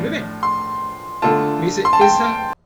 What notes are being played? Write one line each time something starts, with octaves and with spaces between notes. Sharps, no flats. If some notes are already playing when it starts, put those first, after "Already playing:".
Already playing: A2 F3 D4
C6
D3 A3 F4 A5
C6
A5
G5